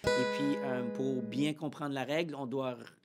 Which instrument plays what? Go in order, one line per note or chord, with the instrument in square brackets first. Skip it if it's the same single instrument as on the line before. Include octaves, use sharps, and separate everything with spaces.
[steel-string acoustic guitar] G#3 B4